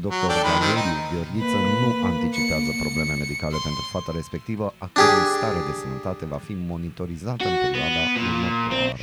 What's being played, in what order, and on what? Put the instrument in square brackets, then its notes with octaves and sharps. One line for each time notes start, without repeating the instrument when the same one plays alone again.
[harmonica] F#3
D4 A4 G5
D#3 G#3 B5
D#3 C4
D#4
[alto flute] A#3 [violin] B4
[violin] C#7
C6
[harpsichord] D4 G4 G#4
[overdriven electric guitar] F#4
B3
A#2
C4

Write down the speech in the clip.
dr. Valeriu Gheorghiță nu anticipează probleme medicale pentru fata respectivă, a cărei stare de sănătate va fi monitorizată în perioada următoare.